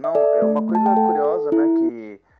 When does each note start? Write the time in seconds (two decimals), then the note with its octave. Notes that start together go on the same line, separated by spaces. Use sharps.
0.04 E5
0.15 A4 D5
0.42 A3
0.69 A3
0.75 A5
0.86 G5
0.97 A4 F#5
1.24 A4
1.52 E4